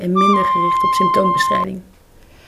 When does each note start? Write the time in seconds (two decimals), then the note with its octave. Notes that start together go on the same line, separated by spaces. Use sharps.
0.16 D6
0.33 C6
1.23 C6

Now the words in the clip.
en minder gericht op symptoombestrijding?